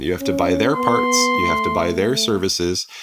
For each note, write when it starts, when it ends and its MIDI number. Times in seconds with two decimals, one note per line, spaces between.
0.21 0.74 61
0.75 1.39 59
0.75 1.92 84
1.40 2.46 57